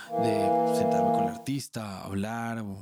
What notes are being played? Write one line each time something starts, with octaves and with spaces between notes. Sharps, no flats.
E3 A#3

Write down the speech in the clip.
de sentarme con el artista, hablar, ah,